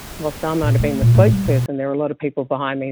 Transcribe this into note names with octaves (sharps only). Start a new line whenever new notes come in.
A#2
A3
A#2
A2
G3
B2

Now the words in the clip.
whilst I might have been the spokesperson, there are a lot of people behind me